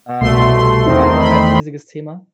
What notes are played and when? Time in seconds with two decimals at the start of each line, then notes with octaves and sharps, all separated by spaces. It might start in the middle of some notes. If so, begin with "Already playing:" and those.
0.20 C2 B2 A3 C6
0.54 C6
0.86 E2 D#3 A3 C4 D#4
1.19 B5